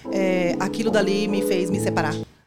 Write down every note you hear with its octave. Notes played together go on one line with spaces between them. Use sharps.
G#3 C4 E4 A4 C5
D3 G#3 B3
F3 A3 D4 G#4
G#3 D4 G#4 B4
A2 E3 A3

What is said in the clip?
É, aquilo dali me fez me separar.